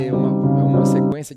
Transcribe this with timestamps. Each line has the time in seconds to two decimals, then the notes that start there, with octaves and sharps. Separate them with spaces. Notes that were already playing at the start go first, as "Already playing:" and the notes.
Already playing: C#3
0.13 G3 C4 D#4 G4
0.43 C#3
0.74 G3 C4 D#4 G4